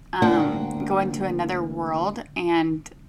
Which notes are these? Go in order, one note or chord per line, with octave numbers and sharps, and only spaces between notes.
D2 A#3 D4 F#5 G5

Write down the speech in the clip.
Um, go into another world and